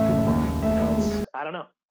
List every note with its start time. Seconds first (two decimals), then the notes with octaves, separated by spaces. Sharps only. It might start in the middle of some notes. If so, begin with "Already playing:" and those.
Already playing: A1 A3 E5
0.09 F#1
0.26 D#2
0.45 D#2
0.62 A3 E5
0.81 D#2
0.98 G#3